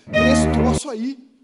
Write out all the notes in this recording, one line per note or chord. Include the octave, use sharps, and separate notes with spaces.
D#2 D#5